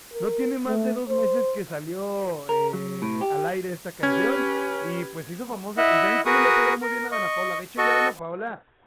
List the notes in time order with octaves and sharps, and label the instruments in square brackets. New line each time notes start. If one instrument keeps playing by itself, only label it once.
[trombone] A#4
A3
C5
[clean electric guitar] A#4
F#3
A2
G4
[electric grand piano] C#4 G#6 [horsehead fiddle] G4 B4
[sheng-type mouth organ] E4 D#5 E5 F#5
F#4 G#4 A#4 B4 C#6 D#6
A#4
D#5 C#6
F#4 A4 D#5 C#6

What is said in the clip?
No tiene más de dos meses que salió eh, al aire esta canción. Y pues se hizo famosa. Y vean cómo le ha pegado muy bien a Dana Paola. De hecho, ya Dana Paola,